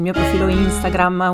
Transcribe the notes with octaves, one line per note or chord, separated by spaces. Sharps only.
D2 C#4 E4 G#4 D#5 F6
G#3 F#5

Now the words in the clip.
mio profilo Instagram,